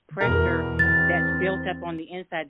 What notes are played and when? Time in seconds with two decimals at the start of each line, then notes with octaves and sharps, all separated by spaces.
0.21 E2 B2 A#4
0.79 E2 C4 A6